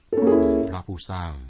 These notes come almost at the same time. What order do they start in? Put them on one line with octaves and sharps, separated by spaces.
A4 C#4 A#3 G#4 E4